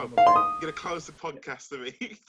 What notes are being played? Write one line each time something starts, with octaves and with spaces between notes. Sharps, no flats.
F5
C6
D#6